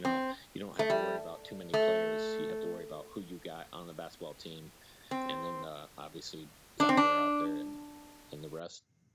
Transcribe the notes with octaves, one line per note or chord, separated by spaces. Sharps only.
C4
A3
G3
A3
C4
D4
C4
D4